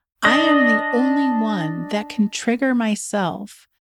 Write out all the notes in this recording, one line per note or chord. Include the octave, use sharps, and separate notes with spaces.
D4 D#5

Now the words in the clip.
I am the only one that can trigger myself,